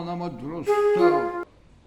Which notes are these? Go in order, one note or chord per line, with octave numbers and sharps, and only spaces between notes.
G#4
F4